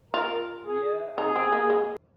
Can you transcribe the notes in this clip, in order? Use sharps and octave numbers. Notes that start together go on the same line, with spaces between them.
F4 A#4
G#4
D#4 G#4
C4
A#3
G#3